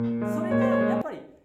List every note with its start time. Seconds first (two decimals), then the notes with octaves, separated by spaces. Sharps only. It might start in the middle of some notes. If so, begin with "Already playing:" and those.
Already playing: A#2
0.22 G#3
0.51 A#2 C#5
0.61 C5
0.72 C#5
0.81 G#3